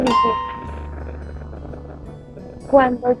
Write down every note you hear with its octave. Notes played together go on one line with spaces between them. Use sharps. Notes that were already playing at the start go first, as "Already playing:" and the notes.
A#5 C6